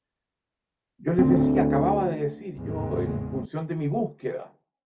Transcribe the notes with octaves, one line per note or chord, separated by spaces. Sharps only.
D2 C4
G#1 E2 A2 C#3 G#3